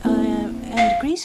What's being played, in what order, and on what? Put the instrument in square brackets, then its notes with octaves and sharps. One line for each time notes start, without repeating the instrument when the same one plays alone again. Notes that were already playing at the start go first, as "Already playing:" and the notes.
[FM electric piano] A#3 C4 E4
[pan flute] F5